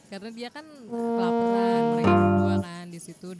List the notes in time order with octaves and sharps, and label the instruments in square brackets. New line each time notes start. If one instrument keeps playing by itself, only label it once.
[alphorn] A#3
[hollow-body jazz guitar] G2 F4